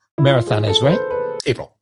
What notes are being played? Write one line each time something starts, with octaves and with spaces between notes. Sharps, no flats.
E4
F4
G#4
A4
B4
C5
B4